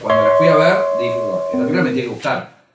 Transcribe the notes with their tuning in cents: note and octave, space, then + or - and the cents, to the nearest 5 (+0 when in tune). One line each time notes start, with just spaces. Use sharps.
C#5 +15 E5 -35 C6 +0
C4 -45 A#4 +0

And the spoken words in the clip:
Cuando la fui a ver, dije, "Bueno, esta película me tiene que gustar.